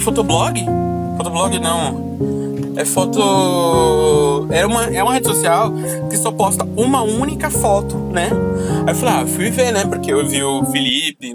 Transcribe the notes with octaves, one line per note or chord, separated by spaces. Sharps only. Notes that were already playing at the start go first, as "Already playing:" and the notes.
Already playing: C2
C#4
A#2 F4
F4
F2 F4
F2
F2 A#3
C#3
C#3 G#3
C#3
C#3 A#3
C4
C#3 D#4
F4
C#2 F#4
D#3
C#2 A#4
C3 A#4
D#3 A#4
G#4
D#3 F#4
C5
D#3
F#2
C3
C#2
C#2 A#4
C#2
F#2 A#4
D#3 G#4
F#2 D#4
F#2
C#3 F4
D#4
C#3
C#4
C#3 C4